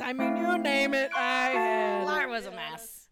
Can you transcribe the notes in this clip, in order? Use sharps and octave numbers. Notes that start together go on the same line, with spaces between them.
A3 C4 E4 F5
F5 C6 C#6 F#6 D7
F#4 F5 A5 A6